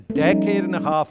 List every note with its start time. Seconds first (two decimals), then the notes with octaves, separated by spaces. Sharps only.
0.10 A3
0.15 C#4
0.21 F3
0.27 D#4
0.32 G3